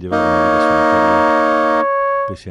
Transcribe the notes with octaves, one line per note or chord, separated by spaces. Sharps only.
A#3 D#4 C#5